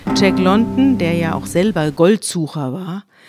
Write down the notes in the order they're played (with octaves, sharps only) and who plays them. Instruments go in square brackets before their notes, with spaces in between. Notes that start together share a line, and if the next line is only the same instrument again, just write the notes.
[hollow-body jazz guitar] G2 C3